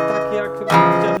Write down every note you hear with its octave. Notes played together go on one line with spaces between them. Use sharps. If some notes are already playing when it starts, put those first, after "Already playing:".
Already playing: C#3 E3 D#5
E5
E2 C#3 F3 D#5